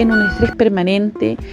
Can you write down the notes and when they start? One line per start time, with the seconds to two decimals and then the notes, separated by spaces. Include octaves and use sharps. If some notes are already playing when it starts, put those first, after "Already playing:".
Already playing: A#2 G#3 B3 F#4
0.11 F#6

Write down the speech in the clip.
en un estrés permanente